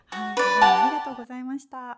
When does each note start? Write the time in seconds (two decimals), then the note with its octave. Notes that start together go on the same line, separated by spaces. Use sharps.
0.12 F#4
0.37 B4 D5
0.61 G4 F#5 A5